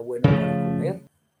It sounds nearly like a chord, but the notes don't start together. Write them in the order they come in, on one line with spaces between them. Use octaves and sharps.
C#3 F3 A3